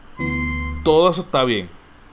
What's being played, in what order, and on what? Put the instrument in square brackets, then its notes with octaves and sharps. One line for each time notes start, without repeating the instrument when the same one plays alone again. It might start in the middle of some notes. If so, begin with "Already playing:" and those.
[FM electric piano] D2 E3 B3 [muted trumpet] C6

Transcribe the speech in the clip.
todo eso está bien.